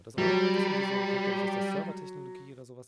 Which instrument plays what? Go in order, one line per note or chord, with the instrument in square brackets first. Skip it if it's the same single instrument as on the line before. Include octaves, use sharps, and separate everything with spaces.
[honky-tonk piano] F#3 [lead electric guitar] G3